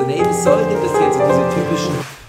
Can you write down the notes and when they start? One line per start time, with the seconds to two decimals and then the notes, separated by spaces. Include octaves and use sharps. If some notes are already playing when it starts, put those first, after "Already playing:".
Already playing: A#3 G4
0.18 F2 G#4
0.46 D3 C5
0.74 F3 A#4
0.94 G#4
1.01 A#3 G4
1.20 D5
1.29 F2 C5
1.56 D3
1.84 F3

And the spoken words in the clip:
und hey, was soll denn das jetzt? So diese typischen